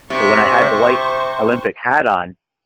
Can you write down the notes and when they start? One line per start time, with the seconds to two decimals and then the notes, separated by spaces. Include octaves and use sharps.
0.10 C3 C5 C#6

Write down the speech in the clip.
So when I had Right. the white Olympic hat on,